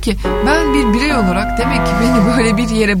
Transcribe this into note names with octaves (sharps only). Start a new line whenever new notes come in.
F#3 G#4 B5
B2 F5
E2 E3 B4 E5 D6